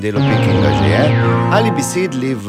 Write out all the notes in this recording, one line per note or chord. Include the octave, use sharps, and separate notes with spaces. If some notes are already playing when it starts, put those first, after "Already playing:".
C#3 C#4
C4
A#2
A#3
G#2 C4
G2
C#4
G#2
G2 C4
G#2
C4
A#2
A#3
F3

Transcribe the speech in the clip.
delu Pekinga že je, ali bi sedli v